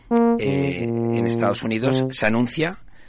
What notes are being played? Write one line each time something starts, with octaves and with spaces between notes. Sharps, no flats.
A#3
C#3
A#2
C3